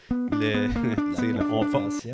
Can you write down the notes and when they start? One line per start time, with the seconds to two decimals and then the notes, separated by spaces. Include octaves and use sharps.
0.11 B3
0.32 D4
0.54 B3
0.76 A#3
0.98 D4
1.18 B3
1.40 D4
1.61 D4